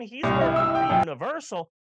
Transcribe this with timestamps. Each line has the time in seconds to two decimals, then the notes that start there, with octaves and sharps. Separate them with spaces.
0.23 C2
0.41 E4
0.56 E6
0.75 G5
0.90 F#2